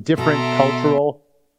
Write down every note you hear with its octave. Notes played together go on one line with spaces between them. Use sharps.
B2 A4 E5 A#5 C6 D7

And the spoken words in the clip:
different cultural,